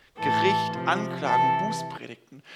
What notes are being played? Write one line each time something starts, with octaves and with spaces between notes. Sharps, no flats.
A2 E3 A4
C3 F3
C3 E3 A4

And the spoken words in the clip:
Gericht, Anklagen, Bußpredigten.